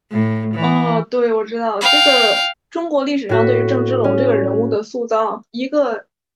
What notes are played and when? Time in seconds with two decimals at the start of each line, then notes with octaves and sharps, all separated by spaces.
0.12 A2
0.55 E3
1.81 F5 G5
3.29 A2 F#4 B6
4.04 C#4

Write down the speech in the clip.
哦，对，我知道这个。中国历史上对于郑芝龙这个人物的塑造，一个